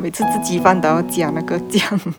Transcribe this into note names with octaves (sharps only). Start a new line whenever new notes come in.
E3 B3 G#5
E3 B3
B2 F#3 B3
B2 F#3 B3
B2 F#3 B3